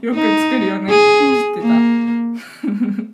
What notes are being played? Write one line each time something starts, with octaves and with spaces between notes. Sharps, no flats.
D#4
G#4
A#3